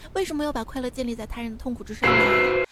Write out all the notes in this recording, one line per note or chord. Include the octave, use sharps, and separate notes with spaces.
F#4 B4 C5 E6 C7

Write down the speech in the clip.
为什么要把快乐建立在他人的痛苦之上呢？